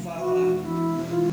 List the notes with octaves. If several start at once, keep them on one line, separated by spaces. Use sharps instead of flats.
F#4
E4
F4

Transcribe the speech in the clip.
farola.